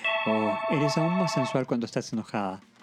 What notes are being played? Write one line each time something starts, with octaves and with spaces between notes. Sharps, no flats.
E5 A5 C#6